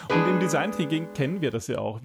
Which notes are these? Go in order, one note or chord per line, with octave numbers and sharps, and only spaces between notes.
G#3 B3 C4 D4 G#4 B4